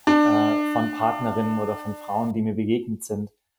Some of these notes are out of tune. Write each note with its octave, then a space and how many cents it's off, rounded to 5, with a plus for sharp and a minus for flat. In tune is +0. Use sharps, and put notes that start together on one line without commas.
D4 +25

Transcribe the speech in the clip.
äh, von Partnerinnen oder von Frauen, die mir begegnet sind,